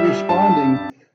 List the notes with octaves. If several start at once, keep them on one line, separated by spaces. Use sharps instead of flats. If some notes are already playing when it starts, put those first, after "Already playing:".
Already playing: G3 E5
G2 A5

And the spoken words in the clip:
responding